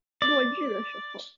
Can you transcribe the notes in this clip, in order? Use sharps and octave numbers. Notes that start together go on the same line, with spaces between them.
D5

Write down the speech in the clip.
落日的时候，